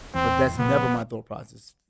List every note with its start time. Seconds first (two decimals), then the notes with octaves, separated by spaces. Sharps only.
0.14 E2 C4
0.58 A#1 A#2 C#3 B3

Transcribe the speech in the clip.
but that's never my thought process.